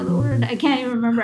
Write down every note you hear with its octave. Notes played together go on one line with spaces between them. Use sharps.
F3
A#2
A#2